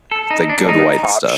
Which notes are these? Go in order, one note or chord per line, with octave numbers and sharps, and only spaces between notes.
A4
D#4
D4
D#4